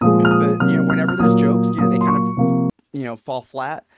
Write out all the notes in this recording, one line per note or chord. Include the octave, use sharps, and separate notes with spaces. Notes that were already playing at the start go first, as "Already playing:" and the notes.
A#2 F3 G#3 D#6
F6
D#6
C3 F#3 A#3 F6
F6
F6
A#2 F#3 A#3 D#6
A#2 F#3 A#3 D#6
C6
C#6
C3 F3 A#3